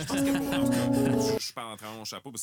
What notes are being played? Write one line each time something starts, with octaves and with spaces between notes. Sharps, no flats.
C#4
C#4
C#4
B2
C#4
G#4
A3